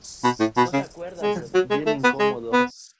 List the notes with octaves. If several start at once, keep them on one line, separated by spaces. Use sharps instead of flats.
B2
A2
B2
C#3
G#3
F#3
G#3
A3
B3
G#3
B3